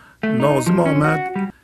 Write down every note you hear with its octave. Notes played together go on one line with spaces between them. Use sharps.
A3
D#4
F3
C#4
F#4
G3